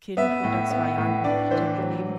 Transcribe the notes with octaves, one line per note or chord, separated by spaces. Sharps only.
B3 E5
A2
B3
A2
D4 D5
E3 C5
F#3